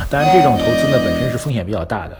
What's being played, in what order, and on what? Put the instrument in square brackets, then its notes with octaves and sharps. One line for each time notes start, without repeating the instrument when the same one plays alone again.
[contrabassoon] E1 [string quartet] C#5 F#5 D#6
[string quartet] D5 D#5 G6